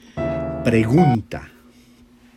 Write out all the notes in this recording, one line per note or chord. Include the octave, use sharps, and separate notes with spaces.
D#2 C#3 E3 E5
D#3 F#3 F#5